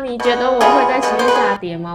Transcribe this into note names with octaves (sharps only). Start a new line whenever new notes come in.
B2 B3
C3 G3 B3 F4 G#4
B2 G#3 B3
C5
B4
G#4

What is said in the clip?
你觉得我会再持续下跌吗？